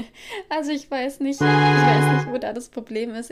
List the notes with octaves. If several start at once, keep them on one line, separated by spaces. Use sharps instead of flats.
D3 F#4 G#4 B4 G#5 C6